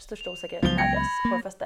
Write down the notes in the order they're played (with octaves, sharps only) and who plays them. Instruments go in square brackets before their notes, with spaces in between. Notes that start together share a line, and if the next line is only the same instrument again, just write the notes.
[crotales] F7
[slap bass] C#2 F#3 B3 [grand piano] F3 G7
[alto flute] G5 [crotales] G#6 A#6 [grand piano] C#7
[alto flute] B5
[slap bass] A#3